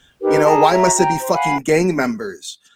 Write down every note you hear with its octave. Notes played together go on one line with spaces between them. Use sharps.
D#4 G4 A#4 B4
G#4 A5 A#5
F#4 C#5 E5 A#5
G5 A#5
C5
F5 F#5 G#5 B5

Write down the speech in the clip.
you know why must it be fucking gang members?